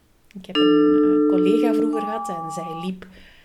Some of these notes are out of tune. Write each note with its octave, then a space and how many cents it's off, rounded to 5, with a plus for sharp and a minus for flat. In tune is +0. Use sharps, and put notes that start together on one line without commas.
D4 +35 A4 +0 E6 +40
G#5 -40 D6 -20